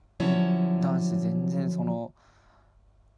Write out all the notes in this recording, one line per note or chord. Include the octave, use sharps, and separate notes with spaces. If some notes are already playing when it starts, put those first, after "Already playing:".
D3 F3 F#3 C#4 E4 C#5